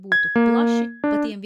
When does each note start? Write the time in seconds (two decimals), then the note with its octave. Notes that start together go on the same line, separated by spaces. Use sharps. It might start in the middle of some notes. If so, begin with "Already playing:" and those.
0.12 G#6
0.36 A#3
1.04 D4